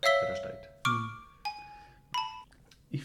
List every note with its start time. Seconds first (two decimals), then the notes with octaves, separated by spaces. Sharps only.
0.03 C#5 E5 F5 E6 B6 G7
0.85 C#6 D6 F6 D7
1.45 G#5
2.14 A5 B5